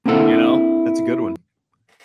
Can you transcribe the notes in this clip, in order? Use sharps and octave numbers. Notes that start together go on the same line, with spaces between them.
A#3 C4 D4 E4 A4 F#5